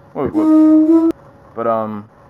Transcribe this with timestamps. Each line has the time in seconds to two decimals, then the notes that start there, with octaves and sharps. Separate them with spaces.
0.34 D#4
0.87 E4